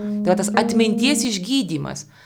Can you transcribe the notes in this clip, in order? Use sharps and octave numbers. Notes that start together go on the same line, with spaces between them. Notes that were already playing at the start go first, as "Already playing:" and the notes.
Already playing: G#3
A#3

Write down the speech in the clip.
Tai va tas atminties išgydymas.